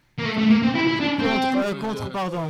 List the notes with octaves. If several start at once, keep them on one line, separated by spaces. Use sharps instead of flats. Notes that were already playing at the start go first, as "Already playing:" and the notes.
A#3
A3
A3
A#3
C4
E4
E4
D4
C4